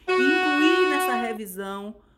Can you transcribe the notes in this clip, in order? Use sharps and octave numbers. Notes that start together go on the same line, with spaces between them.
F#4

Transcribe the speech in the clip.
e incluir nessa revisão